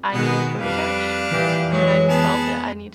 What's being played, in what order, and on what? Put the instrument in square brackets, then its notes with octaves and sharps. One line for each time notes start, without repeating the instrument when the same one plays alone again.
[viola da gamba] B2 D#3 [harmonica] G#3 B3
[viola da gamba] F2 G3 B4 [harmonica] D4 F5
[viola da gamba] A#2 G4 [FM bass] E3
[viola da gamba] F#3 G#3 C#5
[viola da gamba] B3 [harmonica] G#4 A5